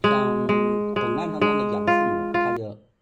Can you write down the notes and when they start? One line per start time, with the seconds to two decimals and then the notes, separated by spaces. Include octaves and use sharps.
0.04 G#3
0.49 G#3
0.96 G#3
1.41 G#3
1.87 F4
2.34 F4